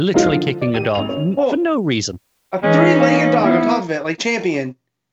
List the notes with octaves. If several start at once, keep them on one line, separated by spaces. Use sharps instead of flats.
F#3 G#3 D#4 F4
D3 F3
D5
G4 D#7
G#1 A#3 F7
C#4
E3 G#3 C#4 D#4
A#3
B3 E4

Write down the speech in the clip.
literally kicking a dog for, for no reason. a three-legged dog on top of it, like champion,